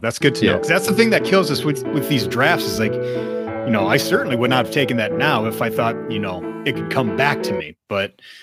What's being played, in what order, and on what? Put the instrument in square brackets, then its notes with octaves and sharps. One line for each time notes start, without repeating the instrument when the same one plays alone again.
[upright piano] E3 [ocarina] A4
[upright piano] G3
D4
B2
A3 C#4 E4
[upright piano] B2 [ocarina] G4
[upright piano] A3 C#4 E4
B2
A3 E4
[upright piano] B2 [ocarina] B4
[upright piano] A3 E4
[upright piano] A2 [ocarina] C#5
[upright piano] E3 A3 E4
A2
E3 A3 E4
[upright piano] A2 [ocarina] B4
[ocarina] C#5
B4
[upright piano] E3 A3 D4 F#4
[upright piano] A2 [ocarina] A4
[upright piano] E3 A3 D4 F#4
E3
A3 E4
[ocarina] F#4
[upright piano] E3 [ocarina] G4
[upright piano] A3 E4
[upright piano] F#3 [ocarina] B4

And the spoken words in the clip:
That's good to know because that's the thing that kills us with with these drafts is like, you know, I certainly would not have taken that now if I thought you know it could come back to me, but.